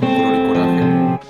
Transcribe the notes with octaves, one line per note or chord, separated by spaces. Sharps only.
A3 C4
D2
F3
C3